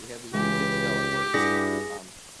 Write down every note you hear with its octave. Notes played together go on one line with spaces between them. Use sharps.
C#2 E3 G#3 G4 B4
G2 D4 E4 F#4 G#4 A#6